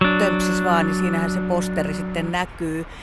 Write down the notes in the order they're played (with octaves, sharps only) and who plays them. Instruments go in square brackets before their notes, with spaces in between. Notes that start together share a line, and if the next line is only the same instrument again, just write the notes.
[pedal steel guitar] F#3 D4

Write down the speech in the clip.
tömpsis vaan, niin siinähän se posteri sitten näkyy.